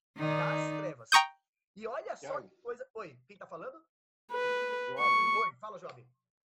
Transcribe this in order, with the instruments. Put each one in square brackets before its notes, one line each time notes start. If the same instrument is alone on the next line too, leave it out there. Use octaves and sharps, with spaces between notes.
[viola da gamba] D#3 D#4 D5
[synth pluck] G5 A#5 C#6 D#6 G6
[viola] B4
C#6